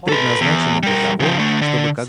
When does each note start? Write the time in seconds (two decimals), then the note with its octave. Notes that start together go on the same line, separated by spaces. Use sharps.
0.09 A4 B4
0.41 E2
0.83 G3 A#4
1.20 C#3 F3
1.38 D3 A3
1.61 D3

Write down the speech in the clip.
предназначены для того, чтобы как